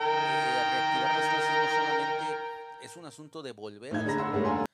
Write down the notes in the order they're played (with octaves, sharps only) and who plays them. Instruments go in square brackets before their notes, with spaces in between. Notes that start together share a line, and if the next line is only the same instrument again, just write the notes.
[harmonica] A#4 G5 A#5
[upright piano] A2 D#4 G#6
D3 D4 G#4 A#5 B5 A#6
F#5 C6 E6
G#2 C#3 G3 A3 A#3 C#4
D#2 D4 A4 G#5 A#5 C6